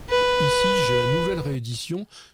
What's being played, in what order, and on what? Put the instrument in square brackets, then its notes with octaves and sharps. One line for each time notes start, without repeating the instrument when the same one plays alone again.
[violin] B4